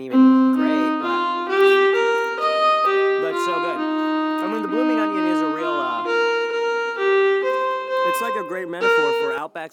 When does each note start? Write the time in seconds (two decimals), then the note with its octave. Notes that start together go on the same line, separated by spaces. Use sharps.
0.11 C4
0.57 D#4
1.03 F4
1.49 G4
1.95 A#4
2.40 D#5
2.86 G4
3.32 F4
3.78 D#4
4.69 D#4
5.14 D#4
5.61 F4
6.07 A#4
6.52 A#4
6.98 G4
7.44 C5
7.89 C5
8.81 A#4